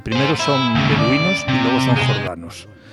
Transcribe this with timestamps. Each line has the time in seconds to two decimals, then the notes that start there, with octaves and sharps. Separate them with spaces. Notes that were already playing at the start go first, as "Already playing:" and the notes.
0.12 G#4 C5
0.39 E4
0.75 D#2 C#3
0.99 D5
1.48 C3
1.96 G#3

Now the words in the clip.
primero son beduinos y luego son jordanos.